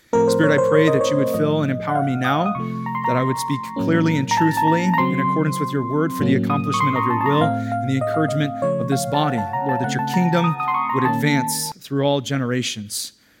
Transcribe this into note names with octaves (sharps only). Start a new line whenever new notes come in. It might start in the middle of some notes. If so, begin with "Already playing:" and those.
A2 F3 A3 C4 A#4
C5
C#5
C5
C#5
D#5
C#5
A2 F3 A3 D#5
F#5
F5
D#6
D#6
C3 F3 A3 C#6
A#5
C6
A#5
A2 F#3 A#3 C#4
A#5
A5
A5
A#5
A#5
C#3 F#3 C4 C6
A2 F#3 A#3 C#4
D#6
C#6
C6
A#5
A5
A5
A#5
A2 A3 C4 F5
F5
D#5
F5
D#5
C#3 F3 A3 C#5
F5
A5
F#5
A5
A#5
A5
C#3 A3 C4 F#5
A5
A#5
D#6
D#6
C6
C#6
A#5
D#3 A#3 C#4 A5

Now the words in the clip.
Spirit, I pray that you would fill and empower me now that I would speak clearly and truthfully in accordance with your word for the accomplishment of your will and the encouragement of this body. Lord, that your kingdom would advance through all generations.